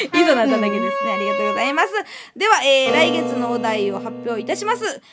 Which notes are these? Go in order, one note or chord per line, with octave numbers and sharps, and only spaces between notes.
F4
C#5
B2 A3 A#3